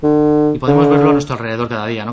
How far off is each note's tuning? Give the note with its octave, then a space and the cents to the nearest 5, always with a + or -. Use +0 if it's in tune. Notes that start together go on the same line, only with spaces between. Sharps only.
D3 +35
D3 -35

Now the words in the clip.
Y podemos verlo a nuestro alrededor cada día, ¿no?